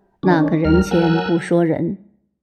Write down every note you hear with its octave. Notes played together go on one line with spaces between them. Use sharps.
D#3 C#4 D4
D#2 G3 A#4 F6
F#3 A#4 G#5 E6 F#6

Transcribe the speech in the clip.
哪个人前不说人？”